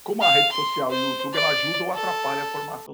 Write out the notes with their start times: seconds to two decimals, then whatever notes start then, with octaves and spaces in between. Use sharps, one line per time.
0.21 F5
0.51 C6
0.90 C5
1.33 D5
1.95 A4